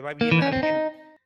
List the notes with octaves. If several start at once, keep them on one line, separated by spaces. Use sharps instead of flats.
A#3
E3
C#4
C4
D#4